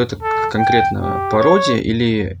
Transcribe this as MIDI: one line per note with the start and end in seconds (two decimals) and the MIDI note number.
0.23 0.47 69
0.58 0.89 79
1.01 1.38 67
1.39 1.73 73